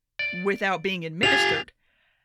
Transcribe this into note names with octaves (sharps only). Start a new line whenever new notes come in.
D5
F4 G4 G#5 F7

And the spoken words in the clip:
without being administered.